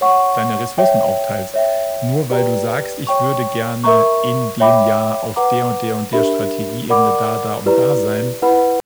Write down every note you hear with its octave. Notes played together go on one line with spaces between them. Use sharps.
C#5 F#5 C#6
C#5 E5 G5
C#5 E5 G5
G4 B4 D5 G5 A#5
C#5 G5 C#6
A#4 E5 A#5 C#6
C#5 E5 G5 B5 D6
B4 F#5 A#5 D6
D4 G4 A#4 E5 B5
A#4 D5 F#5 B5 D6
E4 G4 B4 D5 A#5
E4 B4 F#5 B5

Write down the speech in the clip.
deine Ressourcen aufteilst. Nur weil du sagst, ich würde gerne in dem Jahr auf der und der und der Strategieebene da, da und da sein,